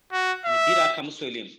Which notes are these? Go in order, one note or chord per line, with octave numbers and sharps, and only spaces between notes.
F#4
E5